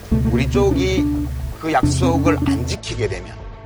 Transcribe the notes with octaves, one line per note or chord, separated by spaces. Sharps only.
C#2 B2 A3
A3
A#3
B3
D4
C#4
D4
E2 C3 D4
C4
C#4
D4
D4
C#4